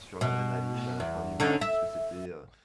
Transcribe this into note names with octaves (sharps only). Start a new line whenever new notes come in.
B2
E2
D3 C#4 D#4
E5